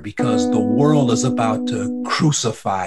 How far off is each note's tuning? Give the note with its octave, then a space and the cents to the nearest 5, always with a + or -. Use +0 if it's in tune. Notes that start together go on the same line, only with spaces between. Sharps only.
B3 +0 D4 +45